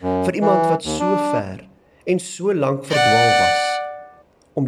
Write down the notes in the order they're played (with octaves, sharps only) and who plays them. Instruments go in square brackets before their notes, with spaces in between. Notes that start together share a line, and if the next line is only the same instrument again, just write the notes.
[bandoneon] F#2
E3
D#2
D4
[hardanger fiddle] D5 F#5